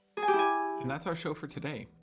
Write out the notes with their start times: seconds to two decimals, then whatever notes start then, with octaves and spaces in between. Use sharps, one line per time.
0.17 G#4
0.22 G#5
0.28 G4
0.33 E4
0.39 G#5